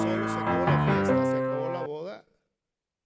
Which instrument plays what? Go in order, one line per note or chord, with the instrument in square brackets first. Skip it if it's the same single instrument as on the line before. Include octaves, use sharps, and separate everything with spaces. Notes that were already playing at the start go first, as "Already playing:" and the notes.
Already playing: [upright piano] A1 A2
F2
D2 D3
G2 G3
C3 C4